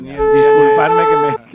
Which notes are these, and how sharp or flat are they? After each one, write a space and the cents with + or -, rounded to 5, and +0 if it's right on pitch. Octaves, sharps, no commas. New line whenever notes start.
A4 -25
A4 +5